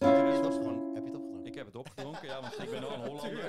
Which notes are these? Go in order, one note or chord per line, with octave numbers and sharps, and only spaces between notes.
C#4 E4 F4